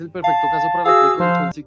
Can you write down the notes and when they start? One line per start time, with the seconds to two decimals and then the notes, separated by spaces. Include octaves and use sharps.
0.24 F5 A5
0.85 F#4 G#4 F5 E6
1.20 F3 C5 F5